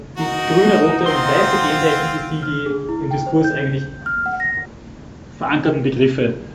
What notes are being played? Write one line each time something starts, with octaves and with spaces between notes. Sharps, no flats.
D#4 F#4 A#4 F#5
C4 F4 C6
F6
G#4
E4
G5
C5
G6
F6
F#5
A#6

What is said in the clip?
die grüne, rote und weiße Gentechnik ist die, die im Diskurs eigentlich verankerten Begriffe